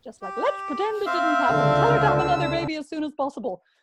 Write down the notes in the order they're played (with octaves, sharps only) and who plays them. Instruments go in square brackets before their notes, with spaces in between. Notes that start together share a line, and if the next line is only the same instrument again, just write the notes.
[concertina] G4
C4 E5 F5
[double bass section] C#2 D3
[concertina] E6